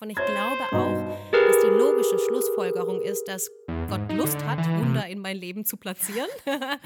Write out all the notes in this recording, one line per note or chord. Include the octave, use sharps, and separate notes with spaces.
C5 C#5 G#6
G2 B2 D#4
G4 G#4 A#4 B4
E2
G#2
D#4
D3
E3
C3